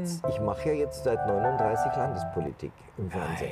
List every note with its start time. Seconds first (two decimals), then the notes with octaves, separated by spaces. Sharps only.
0.24 D2 D3 C5 E5
1.09 G5
1.15 D5 F#5
1.29 E5 G5
1.44 F#5 A5
1.59 E5 G5
1.74 D5 F#5
1.89 E5 G5
2.04 F#2 E3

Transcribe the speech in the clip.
jetzt, ich mache ja jetzt seit 39 Landespolitik im Fernsehen.